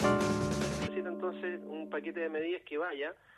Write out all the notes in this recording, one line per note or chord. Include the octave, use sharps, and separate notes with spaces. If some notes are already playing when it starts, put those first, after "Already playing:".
G#3 D4 F#4 D5 C6 F6